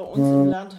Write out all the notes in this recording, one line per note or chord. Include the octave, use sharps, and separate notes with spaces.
C#3